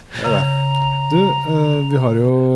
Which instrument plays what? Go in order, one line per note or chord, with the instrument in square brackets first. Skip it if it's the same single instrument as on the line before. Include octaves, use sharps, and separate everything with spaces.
[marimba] C#3 [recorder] A#5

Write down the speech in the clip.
Det det. Du, eh, vi har jo